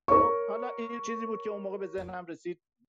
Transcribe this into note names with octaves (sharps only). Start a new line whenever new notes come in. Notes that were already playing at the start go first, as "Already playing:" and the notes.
A#4 C#5 C#6